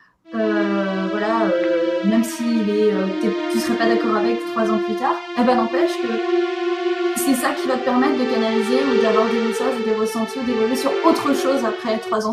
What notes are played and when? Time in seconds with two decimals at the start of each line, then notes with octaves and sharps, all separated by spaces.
0.23 E4
2.05 D#4
2.97 F4
5.68 F#4
6.14 F#4
6.58 F#4
7.04 F#4
7.49 G4
7.94 A4
8.41 A#4
8.86 A4
9.31 A4
9.77 A4
10.21 G4
10.67 F4
11.12 F#4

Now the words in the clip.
euh voilà, euh, même s'il est, tu serais pas d'accord avec trois ans plus tard. Eh ben n'empêche que c'est ça qui va te permettre de canaliser ou d'avoir des messages ou des ressentis ou d'évoluer sur autre chose après trois ans.